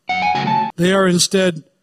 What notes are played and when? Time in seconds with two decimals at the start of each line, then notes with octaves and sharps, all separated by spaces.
0.09 F#2 F#5
0.22 G#5
0.35 C#3 F#3 A3 G#5
0.47 A5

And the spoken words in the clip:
They are instead